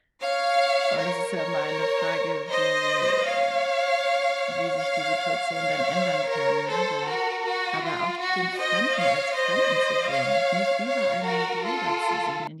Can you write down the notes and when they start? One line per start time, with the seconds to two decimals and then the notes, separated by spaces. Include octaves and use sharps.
0.20 C#5 F5
0.96 A#4 C#5
1.35 A#4 C#5
2.49 C5 D#5
3.25 C#5 F5
4.77 C#5 F5
5.54 C#5 F5
6.30 A#4 C#5
6.68 A4 C5
7.06 F#4 A#4
7.45 F#4
7.83 F4
8.21 F#4
8.59 C5 D#5
8.97 C#5 F5
9.35 C5 D#5
10.10 C#5 F5
10.87 C#5 F5
11.25 F#4 A#4
11.63 F4 A4